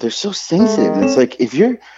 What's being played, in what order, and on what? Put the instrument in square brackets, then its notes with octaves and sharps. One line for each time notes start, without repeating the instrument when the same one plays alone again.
[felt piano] G#3 [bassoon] A3
[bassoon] D#3
[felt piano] C4 A4 E7 [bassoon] C#4